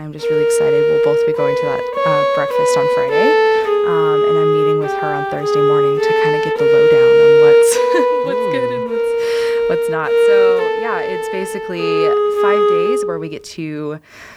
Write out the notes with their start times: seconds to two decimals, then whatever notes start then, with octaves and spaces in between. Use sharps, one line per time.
0.21 A#4
1.37 B4
1.95 C#5
2.53 B4
3.10 A4
3.67 G#4
4.83 G4
5.41 G#4
5.99 A4
6.57 A#4
7.73 B4
8.30 B4
8.88 A#4
10.04 A#4
10.62 A4
11.78 G#4
12.36 G#4